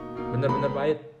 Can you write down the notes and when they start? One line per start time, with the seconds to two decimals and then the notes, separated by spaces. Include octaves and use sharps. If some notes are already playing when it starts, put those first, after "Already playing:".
Already playing: B2 A#3 D#4 C#6
0.15 B2 A#3 D#4
0.49 D#3 G#3 B3 D#4 B5